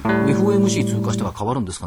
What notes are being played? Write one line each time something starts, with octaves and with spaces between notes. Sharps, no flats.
A2 G3